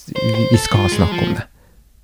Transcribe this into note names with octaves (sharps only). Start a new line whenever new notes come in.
C5
C5
A4
F4
G#3
F3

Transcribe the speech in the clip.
vi, vi skal snakke om det.